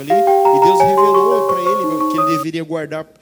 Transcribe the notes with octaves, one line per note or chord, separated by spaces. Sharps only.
G4 F5
G4 G5
G4 A#5
G4 A#5
C#5 G#5
G4 C6
G4 C#6
C#5
C5 C#6
C5 C#6
D#4
D#4 C#6
C#5 D#6